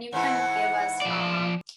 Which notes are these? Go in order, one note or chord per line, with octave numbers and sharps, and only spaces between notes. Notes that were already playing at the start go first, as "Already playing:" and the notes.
G#2 E3 E4 F#5
F3 D5